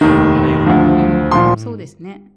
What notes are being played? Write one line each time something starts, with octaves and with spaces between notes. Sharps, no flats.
F1 D#2 D#3
D2 D3 F3
A#2 F3 C6